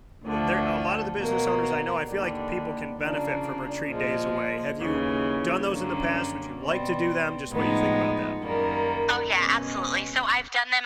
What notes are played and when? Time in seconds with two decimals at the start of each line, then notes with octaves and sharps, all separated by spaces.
0.24 D2 D3 F3 A3
1.16 B2 F#3 A#3
2.06 D#2 D3 G3
2.97 C#3 F3 A#3 D4
3.87 A#2 F3 G#3
4.79 D#2 C#3 E3
5.70 F#2 D3 G3 A#3 C#4
6.60 B2 G3 C4
7.51 A2 F3 G#3 B3 D#4
8.42 F#2 D#3 G3 A#3
9.33 B2 G#3 C#4